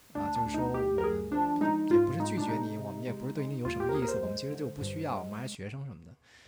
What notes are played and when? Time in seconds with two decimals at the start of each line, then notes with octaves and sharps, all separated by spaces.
0.15 D2 D4
0.36 D4
0.45 D2
0.54 D#4
0.73 D2 G4
0.98 A#4
1.04 D2 G#4
1.32 F3 D4
1.61 G#3 D#4
1.90 G#2 F4
2.20 G#3 D#4
2.37 D4
2.48 C3 D#4
2.78 C3
3.07 G#3
3.36 G#3
3.65 D#2 F4
3.80 G4
3.89 A#4
3.94 D#2 G#4
4.02 A#4
4.08 C5
4.23 G#3
4.52 D3
4.81 G2
5.11 G#3